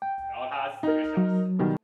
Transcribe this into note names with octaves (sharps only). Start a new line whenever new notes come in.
G5
D#4 A#4
F#3
B2 D#3 G3